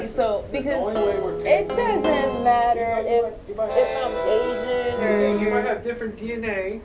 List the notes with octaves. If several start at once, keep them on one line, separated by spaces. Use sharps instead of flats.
E3 F4 G#4 B4 E5
G2 F#3 G#3 C4
B3 F#4 A4 C5
A3 C5 G5
G3 E4 B4
G#3 E4